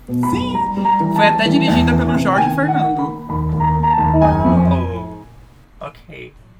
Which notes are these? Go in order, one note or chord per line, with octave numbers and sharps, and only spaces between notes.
B2
B5
B1
G3 A#5
G3
A#5
E3
A5
G3
E3
E2
E3
C3
G5
D#3 G#5
D#3
F#5
D#3
B5
A#3
D#2 B5
D#2
A#5
A#3
A#5
A5
D#2
F#1 G#5
F2